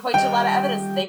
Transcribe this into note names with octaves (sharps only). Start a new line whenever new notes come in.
D#3 G3 D#5 G5